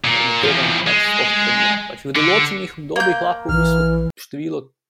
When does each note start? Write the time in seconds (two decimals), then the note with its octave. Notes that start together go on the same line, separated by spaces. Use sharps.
0.05 A#2
0.43 E2 F3
0.87 G#3
2.16 D3
2.96 A#3 G6
3.49 A#1 E3 F6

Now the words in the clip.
na teden pač sploh trenirati. Pač v določenih obdobjih lahko v bistvu število